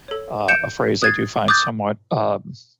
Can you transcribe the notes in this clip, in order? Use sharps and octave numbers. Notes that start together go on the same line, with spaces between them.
A4 C#5
G6 C#7 D7 E7
D#6 F#6 G#6 A6 C7
D6 D#6 F#6 G6 A6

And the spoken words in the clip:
uh, a phrase I do find somewhat um,